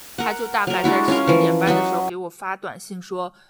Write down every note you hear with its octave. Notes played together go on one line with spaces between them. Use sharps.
A#4 F#5
F#3 A#4
G#3 D4 E4 F#4
C#4 F4 A#4
E3 F3
F#3 D#5 E5 F#5